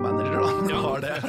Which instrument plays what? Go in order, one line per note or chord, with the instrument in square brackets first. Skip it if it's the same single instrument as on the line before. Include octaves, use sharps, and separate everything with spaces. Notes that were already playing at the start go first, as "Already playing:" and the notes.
Already playing: [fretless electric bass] G2 [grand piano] G4
[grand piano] D#4
G4
G3
[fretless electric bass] A#2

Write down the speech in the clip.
manager, da, når Ja. du har det.